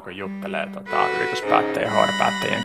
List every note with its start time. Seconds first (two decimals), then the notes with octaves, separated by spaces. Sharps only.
0.20 G3
0.88 F#4 A4 B4
1.43 G#2 C#3 D#4
1.86 G3 B5 F#6 A#6